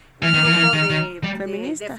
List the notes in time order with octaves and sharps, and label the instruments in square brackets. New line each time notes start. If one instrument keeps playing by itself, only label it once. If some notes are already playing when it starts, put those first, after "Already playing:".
[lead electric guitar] E3 [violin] F6
[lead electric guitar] D#3
E3
F3
E3
D#3
D#3
G3